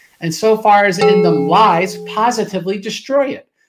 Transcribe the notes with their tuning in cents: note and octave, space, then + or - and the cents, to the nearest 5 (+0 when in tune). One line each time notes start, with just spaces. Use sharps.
F3 +0 G#4 +35 G5 +35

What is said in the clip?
And so far as in them lies, positively destroy it.